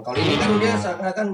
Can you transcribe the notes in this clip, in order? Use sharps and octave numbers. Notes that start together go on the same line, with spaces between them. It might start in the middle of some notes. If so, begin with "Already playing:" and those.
G#2
D#3
D3
E2
G#2